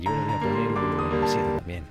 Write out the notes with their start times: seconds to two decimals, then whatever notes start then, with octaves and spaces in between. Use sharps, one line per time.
0.06 D3 A#5
0.29 A#5
0.41 G3 A#3
0.52 C6
0.76 D3 D6
0.99 D#6
1.11 G3 A#3
1.22 A5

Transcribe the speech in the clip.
Yo le voy a poner un 7 también.